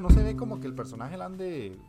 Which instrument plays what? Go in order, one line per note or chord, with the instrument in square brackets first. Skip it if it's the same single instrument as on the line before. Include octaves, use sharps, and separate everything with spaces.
[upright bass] C3